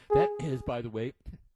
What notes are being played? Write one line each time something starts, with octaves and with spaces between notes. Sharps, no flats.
G#4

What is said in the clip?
That is, by the way,